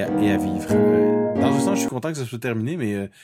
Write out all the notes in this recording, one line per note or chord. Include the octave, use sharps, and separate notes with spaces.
D#2 D#3 G3 B3
A#2 G#3 D#4
A#2 A#3 C#4 G4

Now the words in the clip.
et à, vivre. Euh, dans un sens, je suis content que ça soit terminé, mais euh,